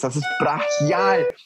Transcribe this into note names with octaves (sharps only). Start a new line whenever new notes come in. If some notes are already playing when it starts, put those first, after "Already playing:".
F#5
D5
B4